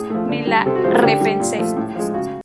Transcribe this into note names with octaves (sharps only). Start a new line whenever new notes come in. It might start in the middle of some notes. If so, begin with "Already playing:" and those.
Already playing: A2 G#4
F3 A3
D3
G3
C3 A4
F#4
F3 G#3 C5
A#4
D3 G4
G3
A#2
F3 A3
A2
F3 G#3
C#3 F#4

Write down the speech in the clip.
me la repensé